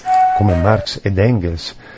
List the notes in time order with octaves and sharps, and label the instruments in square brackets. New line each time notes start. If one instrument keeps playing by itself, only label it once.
[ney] F#5
D#5
D5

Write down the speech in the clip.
come Marx ed Engels.